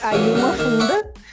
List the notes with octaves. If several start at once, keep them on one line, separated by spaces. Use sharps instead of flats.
A1 A#2 E3 F#3 C#5
C#3 G3 A#3 F#4
D#3 A#3
C#5 E5 F#5 B5 C#6 D6